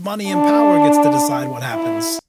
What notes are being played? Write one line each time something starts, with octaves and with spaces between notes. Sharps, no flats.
D4
E4